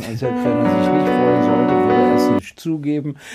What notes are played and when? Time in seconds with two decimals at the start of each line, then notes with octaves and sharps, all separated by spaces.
0.24 B3
0.45 D4
0.65 F#3
0.86 F#4
1.07 B3
1.27 D4
1.48 F#3
1.68 F#4
1.90 B3
2.10 D4